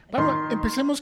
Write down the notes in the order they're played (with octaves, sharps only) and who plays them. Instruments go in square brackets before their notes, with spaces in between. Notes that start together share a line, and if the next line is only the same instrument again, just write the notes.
[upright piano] D#3 C6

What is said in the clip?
Vamos, empecemos